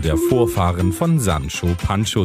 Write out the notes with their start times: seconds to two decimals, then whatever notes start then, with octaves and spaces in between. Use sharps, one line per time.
0.12 E4
0.21 F4
0.36 F4
0.81 E4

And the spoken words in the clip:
der Vorfahren von Sancho Pancho